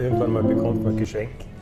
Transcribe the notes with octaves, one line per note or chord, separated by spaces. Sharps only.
A2 F4
D#4
F3
C#4
A2 C4
F3 C#4
A2
A2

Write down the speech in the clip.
irgendwann mal bekommt man ein Geschenk,